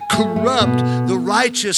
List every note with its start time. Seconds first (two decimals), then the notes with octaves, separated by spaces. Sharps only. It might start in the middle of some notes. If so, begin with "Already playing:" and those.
Already playing: G#5
0.13 A3
0.36 A3
0.60 B2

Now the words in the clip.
corrupt the righteous